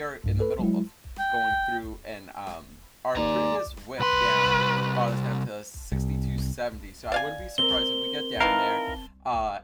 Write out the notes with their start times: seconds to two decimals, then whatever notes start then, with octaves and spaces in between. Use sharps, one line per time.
0.24 B1 G2
0.40 A4 B4
0.59 F#3 G#3 E4
1.19 G5
3.17 D#2 D5 G#5 A#5
4.00 C2 B4 C6
5.92 C2
7.12 D5 F5 G#5
7.58 C4 A#4 G7
8.40 D#3 E3 A#4 F5 A5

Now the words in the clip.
are in the middle of going through and um, our previous wick down got us down to 6270 so i wouldn't be surprised if we get down there uh,